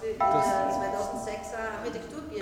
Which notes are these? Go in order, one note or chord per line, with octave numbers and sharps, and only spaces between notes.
E5 F5 G5 B5 E6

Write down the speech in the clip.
in das, der 2006er Architekturbiennale.